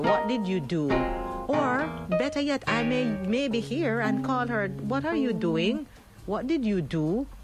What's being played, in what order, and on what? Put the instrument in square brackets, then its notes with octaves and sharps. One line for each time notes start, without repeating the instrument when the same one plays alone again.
[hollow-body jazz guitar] A#3 A4 A#4 D#5
F2 F#3 G#3 A#3 C4 F4
D#2 A2 C3 G#3
E2 A#3
D#5
[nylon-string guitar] D#3 [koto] G4 C#5 G#5
[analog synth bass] C#3
[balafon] C4
[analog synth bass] A3